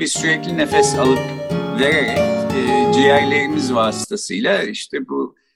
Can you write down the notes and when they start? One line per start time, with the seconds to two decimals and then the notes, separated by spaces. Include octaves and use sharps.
0.15 D#3 G3 A#3 D4 F5
0.49 C5
0.60 A4
0.72 G#4
0.83 D3 G3 C4 A4
0.94 A4
1.05 A#4
1.16 D5
1.49 C#3 F3 A3 C#4
1.83 E5
1.92 F5
2.08 F5
2.16 A#2 F#3 A3 C#4 D5
2.50 A4
2.67 G#4
2.84 A2 F3 A#3 C#4
3.17 G4
3.50 A2 F3 A3 D4
3.83 F#4